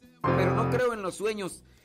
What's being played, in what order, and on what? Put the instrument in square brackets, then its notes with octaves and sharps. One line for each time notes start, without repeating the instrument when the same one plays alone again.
[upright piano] F1 F2 C3 C6
D#6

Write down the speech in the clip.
pero no creo en los sueños.